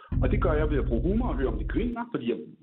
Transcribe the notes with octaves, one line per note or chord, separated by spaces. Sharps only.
F1 B1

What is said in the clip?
Og det gør jeg ved at bruge humor og høre, om de griner, fordi jeg